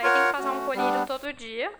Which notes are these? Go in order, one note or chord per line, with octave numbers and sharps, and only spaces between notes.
F4 A#4 C#5 F#5
A3 C#4 F#4
G3 B3 D4